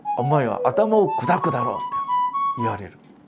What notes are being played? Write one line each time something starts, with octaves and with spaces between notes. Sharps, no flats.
G#5
F#5
F5
D5
B4
C#5
D5
A5
B5
C#6
C#6
B5
C#6
B5
C#6
B5